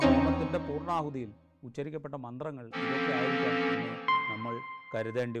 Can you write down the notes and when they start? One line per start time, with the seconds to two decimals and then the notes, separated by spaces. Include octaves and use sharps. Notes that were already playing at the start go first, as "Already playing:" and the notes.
0.01 E2 C4 C#4 D#4 C#7
2.72 E3 F3 A#3 C4 C#4 A4
4.08 C6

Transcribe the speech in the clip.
ഹോമത്തിന്റെ പൂർണാഹുതിയിൽ ഉച്ചരിക്കപ്പെട്ട മന്ത്രങ്ങൾ ഇതൊക്കെ ആയിരിക്കാം എന്ന് നമ്മൾ കരുതേണ്ടി